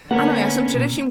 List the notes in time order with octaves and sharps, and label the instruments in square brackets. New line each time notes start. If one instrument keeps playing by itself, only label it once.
[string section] D3 C#4 [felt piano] A#3 [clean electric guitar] B3 F#5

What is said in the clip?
Ano, já jsem především mm.